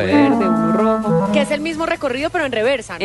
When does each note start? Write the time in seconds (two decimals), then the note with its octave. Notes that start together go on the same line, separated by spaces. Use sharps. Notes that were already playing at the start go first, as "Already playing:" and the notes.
0.12 D4
0.22 C#4
0.31 A#3
0.41 A3
1.09 E3
1.21 G3
1.27 G#3